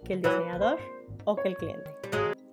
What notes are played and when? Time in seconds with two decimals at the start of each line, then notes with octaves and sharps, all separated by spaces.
0.24 E3 F#3 B4
0.62 C5
1.37 C#5
2.04 G3
2.12 F#3 G#3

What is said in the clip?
que el diseñador o que el cliente.